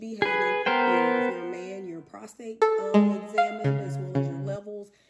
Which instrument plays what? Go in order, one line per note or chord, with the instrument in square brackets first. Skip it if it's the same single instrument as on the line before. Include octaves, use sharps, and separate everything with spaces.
[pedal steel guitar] G#4 B4
B3 A#4 C5 G5
[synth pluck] A4
G#3
F5
C#3
C#3